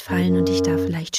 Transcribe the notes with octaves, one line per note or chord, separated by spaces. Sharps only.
F#2
F#2